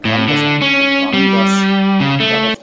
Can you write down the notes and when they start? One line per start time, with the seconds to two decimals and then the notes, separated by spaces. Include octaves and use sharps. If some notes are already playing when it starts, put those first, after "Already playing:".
0.05 A2
0.28 D3
0.62 C#4
1.13 G3
2.00 C#3
2.20 A3